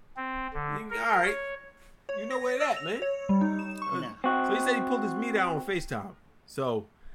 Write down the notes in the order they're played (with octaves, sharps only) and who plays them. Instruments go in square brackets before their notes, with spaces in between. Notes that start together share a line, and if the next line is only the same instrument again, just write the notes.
[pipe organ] C4
D3
A#4
C#5
[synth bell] C#5
A#6
E6
F7
C#5
G3
D#4
E7
C#6
[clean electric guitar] C4 F#4